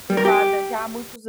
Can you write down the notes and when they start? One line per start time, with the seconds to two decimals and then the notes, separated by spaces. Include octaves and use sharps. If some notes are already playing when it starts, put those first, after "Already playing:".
0.10 G3
0.17 A#4
0.25 G4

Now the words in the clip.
privada já há muitos